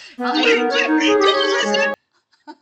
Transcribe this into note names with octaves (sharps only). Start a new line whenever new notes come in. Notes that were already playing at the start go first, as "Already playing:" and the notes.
B3
D#4
A#4
B3
C#5
D#4
G#4
G4
C#5
C#5
G#3
C#5